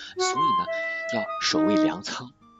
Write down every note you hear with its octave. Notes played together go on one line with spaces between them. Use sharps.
F#4
C6
E5
D#6
D#4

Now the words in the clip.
所以呢，要守卫粮仓